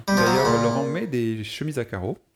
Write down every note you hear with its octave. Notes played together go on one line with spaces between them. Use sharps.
G3
F3
F#3
C#3
A#2